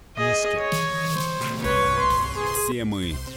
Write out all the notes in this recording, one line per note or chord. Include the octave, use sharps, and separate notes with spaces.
G#4 D#5
C#5
C5
B4 C#5
C6
G#4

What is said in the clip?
ни с кем. Темы